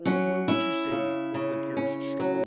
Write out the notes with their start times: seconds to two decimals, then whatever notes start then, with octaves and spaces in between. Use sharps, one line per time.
0.05 F#3 C#4
0.48 C#4 E4
0.91 C#3
1.34 C#3
1.77 C#4
2.20 F#3